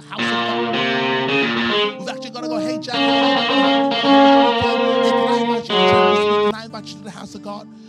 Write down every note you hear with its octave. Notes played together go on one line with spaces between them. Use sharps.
A#2 A#3
C3
C#3
A#2
A#2
G#3
C4
D#4
A#3 C#4
A#3
C4
A#3
C4 C#4
A#3
A#3
A#3 C#4
C4
F#3 G#3